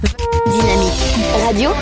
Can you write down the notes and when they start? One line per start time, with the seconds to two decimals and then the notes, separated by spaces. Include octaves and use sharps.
0.20 A#4
1.21 D5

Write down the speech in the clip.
Dynamique Radio.